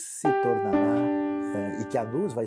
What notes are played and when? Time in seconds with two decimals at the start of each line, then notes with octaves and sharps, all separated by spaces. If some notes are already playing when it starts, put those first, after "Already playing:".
0.25 G4
0.73 D4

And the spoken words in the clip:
se tornará, uh, e que a luz vai